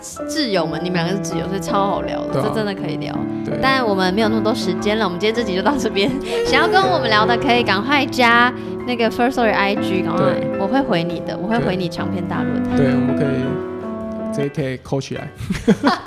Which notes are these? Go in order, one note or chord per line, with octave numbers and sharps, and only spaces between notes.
D4
E3
E3
E3
D4
D4
G3
D3
A2
D4
A2
A2
F#3
A3
C4
F#3
F#3
E2
C3
F#3
A2
A2
F#3
F#3
F#3
C4
A2
C4
G3
E3
E3
E3
G2
B3
B3
E4
F#3
A3
A3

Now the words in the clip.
挚友们，你们两个是挚友，所以超好聊的，这真的可以聊。对，但我们没有那么多时间了，我们今天这集就到这边。想要跟我们聊的，可以赶快加 那个 First Story IG，赶快，我会回你的，我会回你长篇大论，对，我们可以 直接可以扣起来。